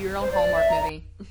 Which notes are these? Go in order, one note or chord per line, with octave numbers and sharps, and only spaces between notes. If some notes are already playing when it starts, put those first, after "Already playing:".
C5
D5
E5
A#5